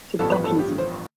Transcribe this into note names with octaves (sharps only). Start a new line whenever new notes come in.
A1 G2 F3 B3 A4
B4
A4
G4
C5